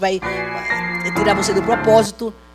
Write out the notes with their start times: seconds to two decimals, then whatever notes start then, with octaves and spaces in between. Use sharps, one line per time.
0.22 A#1 F#4 B4 D5 G#5 C7
0.70 F3 A#3 A5 A#6
1.16 D1 G#3 E4 E5 A5 B5
1.71 A2 D3 D4 C5 F5